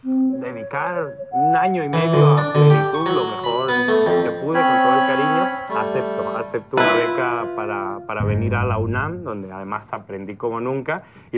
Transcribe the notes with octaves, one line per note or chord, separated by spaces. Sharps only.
C4
C#5
F#5
E3
D3
D4
D3
G4
C#6
F#3
B5
B3
A3
F2
C4 C#4 C#5 B5
G3 A3
E4 F4 B4 C6
F#1 G#2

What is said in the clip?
dedicar un año y medio a plenitud, lo mejor que pude, con todo el cariño, acepto. Acepto una beca para, para venir a la UNAM, donde además aprendí como nunca, y